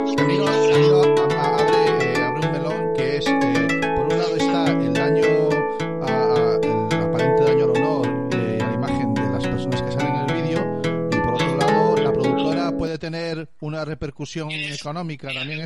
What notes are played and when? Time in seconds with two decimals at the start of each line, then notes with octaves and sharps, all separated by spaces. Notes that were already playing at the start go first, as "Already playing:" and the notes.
Already playing: A3 C#4 E4 G#4
0.18 D3 B4
0.46 A3 E4
0.74 D3 E4
1.03 D4 E4
1.17 F#4
1.30 E3 A4
1.44 G#4
1.58 A3 A4
1.68 F#4 G#4
1.86 E3 F#4
2.00 E5
2.15 D4 D5
2.42 E3
2.70 A3
2.98 E3
3.26 C#4 D5
3.41 C#5
3.55 E3 D5
3.69 E5
3.82 A3 G#5
4.10 E3
4.39 C#4
4.66 E3
4.95 A3 A5
5.22 E3 E5
5.50 D4 D5
5.80 E3
6.07 A3
6.36 E3
6.63 D4
6.91 E3
7.19 A3
7.47 E3
7.75 C#4 A5
8.03 B2
8.31 F#3
8.60 B2
8.88 C#4
9.16 B2
9.44 F#3
9.72 B2
9.99 D4 F#5
10.28 E3
10.56 G#3
10.84 E3
11.12 D4 D5
11.39 E3 C#5
11.61 G#4
11.68 G#3 A4
11.96 E3
12.24 C#4
12.52 E3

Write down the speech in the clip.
Camilo, Camilo abre, eh, abre un melón que es, eh, por un lado está el daño, a, a- el aparente daño al honor eh, y a la imagen de las personas que salen en el vídeo, y por otro lado, la productora puede tener una repercusión Tienes- económica Mira, también me